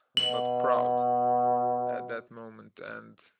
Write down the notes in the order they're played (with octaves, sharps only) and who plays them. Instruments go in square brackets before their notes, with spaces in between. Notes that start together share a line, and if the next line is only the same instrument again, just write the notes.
[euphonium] B2 [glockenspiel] F#7